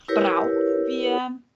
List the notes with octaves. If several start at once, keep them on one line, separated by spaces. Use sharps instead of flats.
E4 G4 A#4 B4 C#5